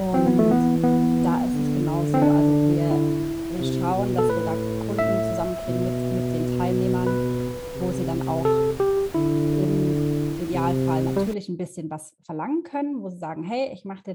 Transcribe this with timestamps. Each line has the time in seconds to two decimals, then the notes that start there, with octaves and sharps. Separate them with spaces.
0.14 E3 C4
0.26 B3
0.39 A3
0.51 B3
0.83 B3
1.53 D3
2.14 C4
2.22 D4
2.91 E4
3.60 C3
3.95 B2
4.18 A4
4.29 A2 B4
4.99 E5
5.67 B2
7.07 B4
7.75 C3
8.45 A4
8.80 G4
9.14 D3 E4
10.53 C3
11.16 G3